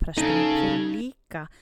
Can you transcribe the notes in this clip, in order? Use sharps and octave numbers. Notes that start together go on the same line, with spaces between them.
C#3 D#4 A4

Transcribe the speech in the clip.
prestunum og fóru líka